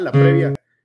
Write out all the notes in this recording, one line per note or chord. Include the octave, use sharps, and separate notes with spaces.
C#3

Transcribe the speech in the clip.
la previa